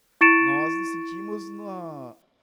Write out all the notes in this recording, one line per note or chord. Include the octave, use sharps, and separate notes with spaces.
E4 C#6 A6 C#7 D7 E7